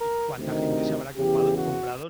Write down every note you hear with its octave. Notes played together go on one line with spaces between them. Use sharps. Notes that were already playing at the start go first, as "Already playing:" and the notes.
Already playing: A#4
D2 C3 D#3
E2 C#3 E3 G4
F#4